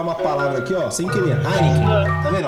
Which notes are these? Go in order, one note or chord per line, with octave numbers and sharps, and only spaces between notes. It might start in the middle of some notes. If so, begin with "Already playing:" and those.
F#4 C#5 F5
F6
B2 D3 A#4
F#2 D#3 F#4 C5 E5 G5
G#5 B5 E6
D6 A#6